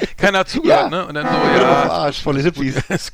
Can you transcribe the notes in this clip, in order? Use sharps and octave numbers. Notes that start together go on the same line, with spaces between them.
E3 B3 C4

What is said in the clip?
keiner hat zugehört, Ja. ne? Und dann so, Der wurde immer ja. verarscht von den Hippies.